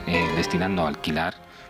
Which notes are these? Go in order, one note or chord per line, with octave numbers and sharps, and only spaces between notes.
B4
D4
G#4
G4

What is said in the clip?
eh, destinando a alquilar